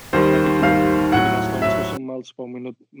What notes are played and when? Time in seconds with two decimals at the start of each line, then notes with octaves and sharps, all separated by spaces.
0.13 D#2 D#3 G3 C5
0.62 D#2 D#3 G3 F5
1.12 A2 F#3 F#5
1.62 A2 F#3 E5